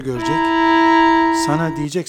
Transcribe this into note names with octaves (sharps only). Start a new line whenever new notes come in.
E4 A#5